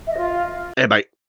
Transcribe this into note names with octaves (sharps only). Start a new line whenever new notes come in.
E5
D#5
F4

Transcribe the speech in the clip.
bien,